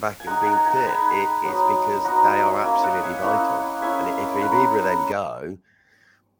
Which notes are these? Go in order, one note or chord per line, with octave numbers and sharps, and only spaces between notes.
G#5
G#3 D#4 F#5 A#5
F#5 G#5 A#5
F#5 A#5
G#3 D#4 G#5 B5
F#3 B3 D#4
F#3 B3 D#4 F#5 A#5
E5 G#5
A#3 C#4 E4 E5 G#5
D#5 F#5
E5 G#5
A#3 C#4 E4 D#5 F#5
G#3 C#4 E4 E5 G#5
B5
G#3 C#4 E4 F#5 A#5